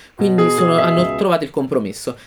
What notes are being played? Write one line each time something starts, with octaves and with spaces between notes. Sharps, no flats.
B2
B3 G#4
B2 G#4
B2 E5
C#2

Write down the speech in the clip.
Quindi sono- hanno trovato il compromesso.